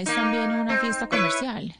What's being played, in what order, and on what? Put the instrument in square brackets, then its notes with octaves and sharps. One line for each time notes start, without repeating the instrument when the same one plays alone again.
[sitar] A#3 D#4
C4
E4 B4 C#5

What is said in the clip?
es también una fiesta comercial.